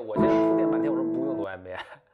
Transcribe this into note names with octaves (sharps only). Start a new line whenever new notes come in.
E3 A3 E4